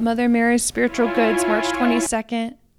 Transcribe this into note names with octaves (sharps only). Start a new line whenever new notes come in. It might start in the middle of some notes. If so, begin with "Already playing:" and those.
E4 F4 C#5 G#5